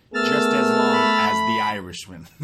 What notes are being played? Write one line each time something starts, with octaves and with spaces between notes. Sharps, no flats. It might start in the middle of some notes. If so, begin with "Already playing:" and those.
A3 B3 G#4 A#4 E6 F6 A6
B5